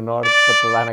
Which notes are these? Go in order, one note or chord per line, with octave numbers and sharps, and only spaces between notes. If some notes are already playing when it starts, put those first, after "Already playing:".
D5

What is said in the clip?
norte para te dar na